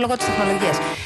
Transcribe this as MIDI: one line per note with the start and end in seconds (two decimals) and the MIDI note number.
0.20 0.59 50
0.20 0.59 51
0.20 0.59 63
0.20 0.59 66
0.20 0.59 67
0.60 0.92 50
0.60 0.92 52
0.60 0.92 57
0.60 0.92 63
0.60 0.92 67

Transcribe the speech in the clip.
λόγω της τεχνολογίας.